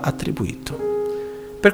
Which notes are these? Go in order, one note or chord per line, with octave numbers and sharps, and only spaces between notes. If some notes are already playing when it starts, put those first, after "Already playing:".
Already playing: C3 D#3
A#4
G#4